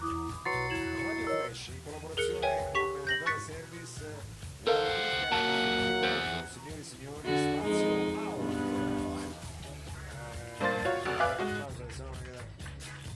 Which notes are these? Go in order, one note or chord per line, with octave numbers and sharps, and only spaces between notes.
E4 D6 D#6
F#3 B4 C6 A6 C7 C#7
E4 G#6 E7 F#7
C#7
A#4 C#5 D#5 E6
G#4 A#4 F#6 C#7
B4 C#5 E5 G5 G#5
G4 C#6 B6
G6 A#6 F#7
C#6 F#6 A6 B6 C#7
D#2 A4 A#4 C5 F5 F#5
F#2 A#2 F#3 A#3 A5
E2 C5
D3 F#4
F2 G#3 D#4
G2 B3
G2 A#3 C5 C6 A6
F4 F#4 C#5
F1 F#4
B4 E5 F5 G#5 D6 F#6
G#3 F#4